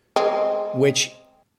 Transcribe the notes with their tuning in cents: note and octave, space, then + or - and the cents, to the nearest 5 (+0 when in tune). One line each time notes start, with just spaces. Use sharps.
G#3 +0 C4 +0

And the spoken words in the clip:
which